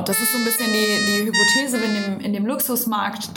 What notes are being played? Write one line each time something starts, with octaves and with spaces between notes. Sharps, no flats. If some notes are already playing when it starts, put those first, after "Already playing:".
A4
D#5
A#5
F4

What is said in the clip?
Das ist so ein bisschen die, die Hypothese in dem, in dem Luxusmarkt.